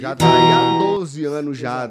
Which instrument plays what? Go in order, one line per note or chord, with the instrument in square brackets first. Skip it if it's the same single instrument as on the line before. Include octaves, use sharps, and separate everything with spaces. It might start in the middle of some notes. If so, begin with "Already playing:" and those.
[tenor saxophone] B2 [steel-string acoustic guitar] E3 G4 [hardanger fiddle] A#5